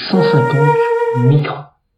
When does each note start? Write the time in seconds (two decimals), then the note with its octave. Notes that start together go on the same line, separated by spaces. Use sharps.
0.12 A#4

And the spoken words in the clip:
150 microns,